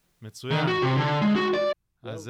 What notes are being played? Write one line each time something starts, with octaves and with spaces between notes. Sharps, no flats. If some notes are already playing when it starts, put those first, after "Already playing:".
D#3
F#4
C3
D3
G#3
F#4
D5